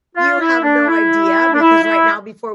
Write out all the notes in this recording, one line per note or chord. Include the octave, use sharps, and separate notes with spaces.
F4
E4
D4
E4
D4
E4
E4